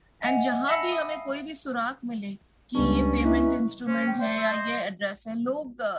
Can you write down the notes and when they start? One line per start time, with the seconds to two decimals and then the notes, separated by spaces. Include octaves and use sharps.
0.23 D#5 E5 F#5 G#5 F7
0.68 E5 A5 B5 E6 A#6 C#7
0.89 D#6 D#7
1.11 F5
2.75 C#2 G2 G3 C#4 D4
3.24 D#4 E4 B4
3.87 C#4 C5
4.07 G5
4.21 C5 D5
4.35 E5
4.51 D#5